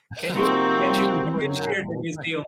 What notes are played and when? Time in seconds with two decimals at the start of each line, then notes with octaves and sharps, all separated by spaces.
0.33 C3 F3 A#3 C4 D#4 F#4
1.42 F#2 D#3 F#3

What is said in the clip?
Can you can you, can you share the museum?